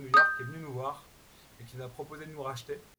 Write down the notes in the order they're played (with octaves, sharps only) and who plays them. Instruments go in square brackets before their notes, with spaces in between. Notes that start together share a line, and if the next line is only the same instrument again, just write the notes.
[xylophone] D#6 G6